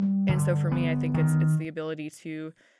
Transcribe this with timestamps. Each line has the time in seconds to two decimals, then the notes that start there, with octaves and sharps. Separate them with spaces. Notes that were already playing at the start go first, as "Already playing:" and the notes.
Already playing: G3
0.29 D3
0.72 B3
1.14 D#3